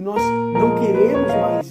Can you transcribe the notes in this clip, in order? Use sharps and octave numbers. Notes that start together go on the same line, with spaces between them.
A#2 A#4
F3 G#3 A#4
A#2 B4
C#5
F5
F3 G#3 D#5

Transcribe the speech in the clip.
nós não queremos mais